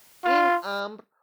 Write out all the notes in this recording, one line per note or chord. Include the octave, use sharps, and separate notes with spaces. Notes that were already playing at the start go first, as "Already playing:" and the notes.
F4